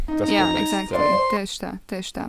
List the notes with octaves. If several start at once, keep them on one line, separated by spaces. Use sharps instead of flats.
D#4
D#4 A#5
D5 C6
C5